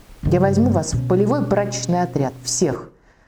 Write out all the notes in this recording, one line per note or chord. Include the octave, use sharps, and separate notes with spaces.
G2 C#3
B2 C#4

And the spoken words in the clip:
Я возьму вас в полевой прачечный отряд, всех.